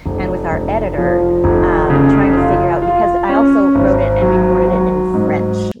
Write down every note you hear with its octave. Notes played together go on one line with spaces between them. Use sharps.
F1
F1
F3
F1
C#3
F4
F4
C#4
G#1
F#3
F#3
G#2